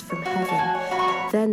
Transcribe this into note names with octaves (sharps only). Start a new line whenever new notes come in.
C#5
F#4
C#5
A5
F#4 G#5
C#5
F#4 B5
C#6
C#5 B5